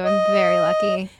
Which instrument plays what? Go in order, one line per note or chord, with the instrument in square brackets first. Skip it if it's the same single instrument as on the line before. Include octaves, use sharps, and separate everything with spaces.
[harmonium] D#5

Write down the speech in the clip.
I'm very lucky.